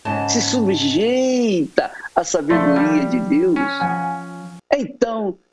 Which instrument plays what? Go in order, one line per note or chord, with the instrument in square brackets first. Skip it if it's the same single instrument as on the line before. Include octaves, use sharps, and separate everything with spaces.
[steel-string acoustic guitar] G#2 C#3 A5
[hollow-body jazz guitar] F3 D5 C6 [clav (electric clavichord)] A3
[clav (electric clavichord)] G3
C#4
[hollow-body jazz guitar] F3 F#5 G#5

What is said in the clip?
se sujeita à sabedoria de Deus, então,